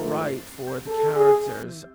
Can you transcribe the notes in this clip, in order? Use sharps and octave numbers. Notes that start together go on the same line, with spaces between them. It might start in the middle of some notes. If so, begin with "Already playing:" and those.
Already playing: G#2 F3 A3 A#4
A4
G#4